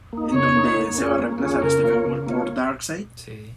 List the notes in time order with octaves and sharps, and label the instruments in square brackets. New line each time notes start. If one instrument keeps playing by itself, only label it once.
[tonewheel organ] A#3 D#4
[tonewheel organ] C#3 [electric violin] C#5
[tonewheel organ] A#3 D#4
A#3
C#4 F4 G#4 C#5
A#3
C#4 F4 G#4 C#5
[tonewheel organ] C#3 [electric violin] A#4
[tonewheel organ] A#3 F4 C#5
C#3
A#3 F4 C#5